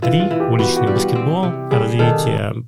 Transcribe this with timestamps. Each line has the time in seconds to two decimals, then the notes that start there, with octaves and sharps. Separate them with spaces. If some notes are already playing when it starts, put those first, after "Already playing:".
0.02 E3 F4
0.20 F4
0.31 E3
0.40 G4
0.59 B3 F#4
0.77 F#4
0.87 G3
0.95 G4
1.15 C4
1.43 C3
1.71 G3 G#4
1.99 D#3 A4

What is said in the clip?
3, уличный баскетбол, развитие